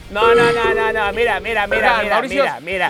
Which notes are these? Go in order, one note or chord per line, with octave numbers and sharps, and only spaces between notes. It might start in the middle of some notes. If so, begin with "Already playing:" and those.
A#4
G#4
C#5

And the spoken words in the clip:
No, no, no, no, no. Mira, mira, mira, mira, mira, mira.